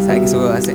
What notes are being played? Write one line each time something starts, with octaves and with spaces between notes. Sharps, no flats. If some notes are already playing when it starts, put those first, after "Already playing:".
Already playing: C2 G3 F5
B2 E5
C2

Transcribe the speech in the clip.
Sabe que ese huevo hace.